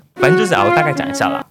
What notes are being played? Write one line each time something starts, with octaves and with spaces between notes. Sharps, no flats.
F#4
F4
C#4